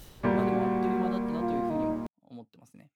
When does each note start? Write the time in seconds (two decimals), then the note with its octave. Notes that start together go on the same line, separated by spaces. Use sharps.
0.23 A#2 G3 A#3 F#4
1.41 F4
1.70 D#4